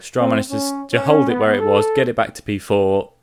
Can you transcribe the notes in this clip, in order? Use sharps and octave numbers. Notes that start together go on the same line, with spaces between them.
C4
C#4
C#4
B3
A4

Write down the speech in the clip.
Stroll managed to to hold it where it was, get it back to P four.